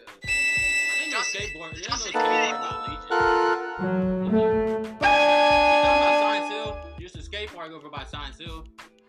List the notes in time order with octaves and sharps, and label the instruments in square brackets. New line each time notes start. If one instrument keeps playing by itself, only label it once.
[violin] B6 E7
[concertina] A#3 D#4 A4 B4 F#5 A5
E6
F4 A4 A#4 F#5 F6 F#6
[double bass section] F#3
A3
[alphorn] D4 [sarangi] G#5